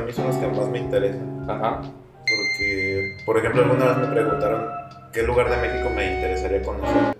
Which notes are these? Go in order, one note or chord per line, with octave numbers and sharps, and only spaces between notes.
A#2 C#3 G#3 A3 F#4 G4
C7
D3 C#4 C#5
F5 E6
C#2
C2 F#4 D#5 F#5
A#2 G#3 C#4 D4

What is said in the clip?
mí son las que más me interesan. Ajá. Porque, por ejemplo, alguna vez me preguntaron qué lugar de México me interesaría conocer.